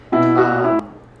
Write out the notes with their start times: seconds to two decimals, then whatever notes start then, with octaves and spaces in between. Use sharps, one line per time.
0.12 B2 E4
0.38 F#4
0.64 E4